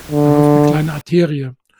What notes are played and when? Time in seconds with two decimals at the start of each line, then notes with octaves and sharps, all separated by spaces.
0.11 D3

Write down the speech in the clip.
da läuft eine kleine Arterie.